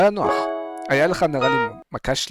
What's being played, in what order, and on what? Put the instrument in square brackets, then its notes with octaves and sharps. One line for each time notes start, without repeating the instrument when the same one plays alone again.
[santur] E4 F#5 [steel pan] G#4 C#5
[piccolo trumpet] A#4 [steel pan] D#6